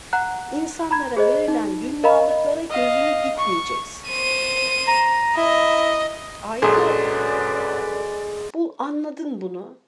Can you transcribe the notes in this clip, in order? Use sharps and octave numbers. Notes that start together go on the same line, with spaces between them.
F#5 A#5 F#6
A#5 B5 G#6
G#4 C5 D#5
D#4
A#4 D#5 F5 A#5 B5
D#5
D#5 F5
C#6
C5 D#7
A#5
E4 D#5
A#1 F#2 F#3 G#3 A4 B4 D5